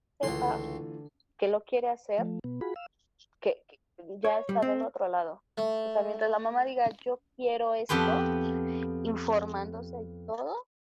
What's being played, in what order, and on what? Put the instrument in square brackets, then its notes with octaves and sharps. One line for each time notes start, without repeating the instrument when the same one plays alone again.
[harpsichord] C#2 C6 [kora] D3 [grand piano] E3 A3 F4
[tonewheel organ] F3 A3
B2 B3
F4 F#4 G#4 B5
F5 E6
[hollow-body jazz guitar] C#5
G3
C4
[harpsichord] A3
[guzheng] F2 B3 G4 B4 C6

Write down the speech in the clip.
sepa que lo quiere hacer, que, ya está del otro lado. O sea, mientras la mamá diga, yo quiero esto, informándose y todo,